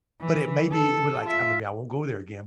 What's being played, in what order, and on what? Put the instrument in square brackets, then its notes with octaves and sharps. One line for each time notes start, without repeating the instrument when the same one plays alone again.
[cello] E3
A4
F4 E5